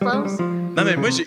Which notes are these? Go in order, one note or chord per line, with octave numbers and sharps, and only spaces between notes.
G3
G#3
G3
F3
E3
C#3
C3